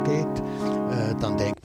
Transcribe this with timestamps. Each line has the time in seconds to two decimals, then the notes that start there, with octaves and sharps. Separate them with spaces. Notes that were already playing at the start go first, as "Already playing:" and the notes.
Already playing: C#3 G#3 D#4 F#4
0.26 C#3
0.60 G#3 D#4 F#4
0.94 C#3
1.28 G#3 D#4 F#4